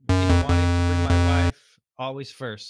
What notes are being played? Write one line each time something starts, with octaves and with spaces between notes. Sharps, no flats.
F#2
F2
F2
F2